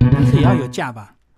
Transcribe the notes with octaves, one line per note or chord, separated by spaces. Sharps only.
B2
C#3
B2
C#3
B2